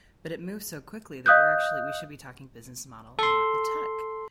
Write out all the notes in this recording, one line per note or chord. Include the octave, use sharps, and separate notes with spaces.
D#5 F5 D#6 F#6 G6
A4 C6